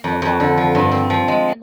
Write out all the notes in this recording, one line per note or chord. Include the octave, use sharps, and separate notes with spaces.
F2
F2
D3
F3
G2
C4
F3
G#3